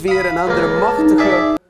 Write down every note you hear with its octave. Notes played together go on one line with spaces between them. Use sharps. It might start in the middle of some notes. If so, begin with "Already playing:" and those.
F5 B5 D#6
C#2 A#3
A5
D#4
G#4 D5 E5